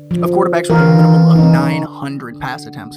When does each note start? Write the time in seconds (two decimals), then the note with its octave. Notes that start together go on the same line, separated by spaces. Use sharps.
0.11 F3
0.70 E3 A#4 F5
1.35 C#4 D#4